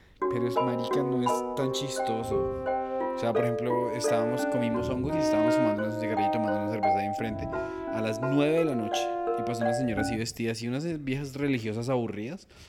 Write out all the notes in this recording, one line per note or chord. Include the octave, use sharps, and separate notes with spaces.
C#4 F#4
C4 A#4 D#5 G#5 B5
B3 F#4
A#4 D#5 G#5 B5
C4 G4
C5 D#5 G5
G4
C5 D#5 G5
F4
A4 D5 F5
D4 F4
A4 D5 F5
C#4
F#4 B4
C#4 D#4
F#4 B4
D#4 C5
D#5 G5
C5
D#5 G5
C#4 E4
F#4 B4 E5 A5
C#4
F#4 B4 E5 A5
F4 A#4
D5 F#5
A#4
D5 F#5
C#4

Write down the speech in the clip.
Pero es marica, no es tan chistoso. O sea, por ejemplo, estábamos, comimos hongos y estábamos fumándonos un cigarrillo y tomando una cerveza ahí enfrente a las 9 de la noche. Y pasó una señora así vestida, así unas viejas religiosas aburridas,